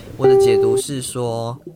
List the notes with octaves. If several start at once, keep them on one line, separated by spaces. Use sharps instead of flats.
G4